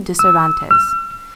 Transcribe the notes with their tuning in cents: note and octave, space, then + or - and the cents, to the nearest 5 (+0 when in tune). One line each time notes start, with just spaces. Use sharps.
E6 -15
E6 +45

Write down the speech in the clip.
de Cervantes.